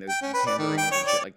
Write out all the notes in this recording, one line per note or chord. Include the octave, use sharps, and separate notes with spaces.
G5
C#4
B4
D5
D#3
G5
C#5
D5